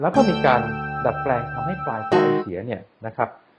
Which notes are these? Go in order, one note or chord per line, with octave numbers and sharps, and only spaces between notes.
D2 G5 E6
D#3 G#3 F#4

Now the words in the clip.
แล้วก็มีการดัดแปลงทำให้ปลายท่อไอเสียเนี่ยนะครับ